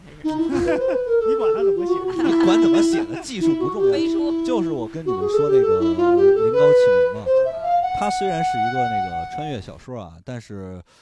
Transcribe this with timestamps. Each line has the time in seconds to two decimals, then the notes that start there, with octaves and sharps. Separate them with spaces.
0.24 D#4
0.37 E4
0.51 F4
0.65 B4
0.79 C5
0.92 B4
1.06 A#4
1.20 A4
1.38 A4
1.56 G4
1.75 F4
1.88 F#4
2.03 F#4
2.16 E4
3.40 E4
3.59 F#4
3.77 G4
3.95 E4
5.06 F#4
5.20 G#4
5.33 A4
5.47 G4
5.62 A4
5.80 E4
5.97 F4
6.16 G4
6.35 A4
6.53 B4
7.26 C5
7.45 E5
7.63 F5
7.82 F#5